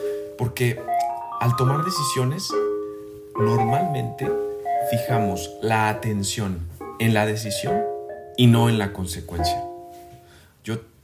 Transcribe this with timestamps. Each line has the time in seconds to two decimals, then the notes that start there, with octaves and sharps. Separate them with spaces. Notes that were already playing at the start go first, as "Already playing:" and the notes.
Already playing: D#4 G#4 C5 D5
0.77 F4 A#4 D#5
0.88 F5
0.99 G#5
1.09 A#5
1.21 A#5
1.32 D6
1.42 C6
1.53 D#6
1.64 F4 C5 D6
1.75 D#6
1.85 D6
1.96 C6
2.50 D#4 G#4 C5 D6
3.35 F4 G#4 C5 C6
3.46 A#5
3.58 G5
3.68 F5
4.22 D4 G#4 C5
4.65 F5
4.75 D5
4.87 D5
4.97 D#5
5.07 D#4 G#4 C5 F5
5.94 F4 C5 D#5
6.81 D4 G4 A#4
7.23 D#5
7.34 D#5
7.45 D5
7.55 D#5
7.66 F4 G#4 C5 F5
8.09 D#5
8.52 D#4 G#4 C5
9.38 D4 F4 C5 F5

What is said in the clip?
Porque al tomar decisiones, normalmente fijamos la atención en la decisión y no en la consecuencia. Yo